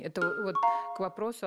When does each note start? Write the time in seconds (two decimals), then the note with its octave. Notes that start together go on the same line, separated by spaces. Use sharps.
0.22 G#4 F6
0.55 C#6
0.63 F5 A#5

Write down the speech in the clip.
Это вот к вопросу